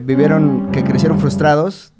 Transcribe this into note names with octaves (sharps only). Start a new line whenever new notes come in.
G3 C4 C#4
F#2 C#3 F3 G3 A3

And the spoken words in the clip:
vivieron, que crecieron frustrados,